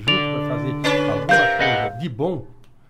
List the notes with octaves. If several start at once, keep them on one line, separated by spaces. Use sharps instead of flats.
D3 D5 F7
C#4 D4 B4
C3 A#4 F5 G6
B4 D#5 F#5